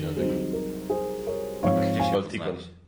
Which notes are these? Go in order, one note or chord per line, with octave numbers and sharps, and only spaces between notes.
C2 C3 F#3 C4 D#4 G#4 C5
A#4
G#4 C5
A#4 C#5
G#2 F3 C4 C#5 F5
F5 G#5